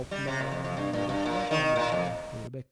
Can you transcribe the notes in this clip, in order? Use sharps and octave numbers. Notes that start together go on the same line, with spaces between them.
G3
C3
A#2
F2
F2
G2
G2
G2
A#2
D#3
A#2
F2